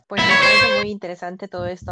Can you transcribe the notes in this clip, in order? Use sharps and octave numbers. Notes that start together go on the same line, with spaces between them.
E4
C#5
C5